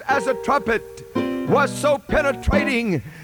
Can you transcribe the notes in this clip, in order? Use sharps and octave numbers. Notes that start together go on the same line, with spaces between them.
G4 A#4
C4 F4 G4 B4 D5
B2 G3
A#2 F#4
G#3 C4 E4 D5 F5